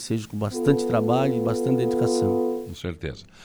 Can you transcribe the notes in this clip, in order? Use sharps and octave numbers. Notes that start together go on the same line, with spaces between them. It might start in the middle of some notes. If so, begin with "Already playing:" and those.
B3 F4 A4